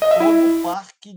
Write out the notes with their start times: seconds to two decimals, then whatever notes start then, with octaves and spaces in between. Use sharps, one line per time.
0.02 D#5
0.11 E5
0.20 E4